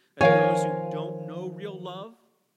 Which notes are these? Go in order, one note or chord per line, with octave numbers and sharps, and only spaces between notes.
D#3 F3 A#4 C#5 F5 G#5